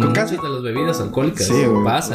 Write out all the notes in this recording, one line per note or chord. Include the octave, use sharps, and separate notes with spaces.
E3 B3 E6
C#6
E3 B3 C#6
B2 G#3 B3 C#6
C#6
B5